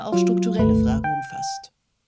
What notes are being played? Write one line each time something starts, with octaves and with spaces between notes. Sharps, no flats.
F#3 F4
G#1 D2 A3 B4
G5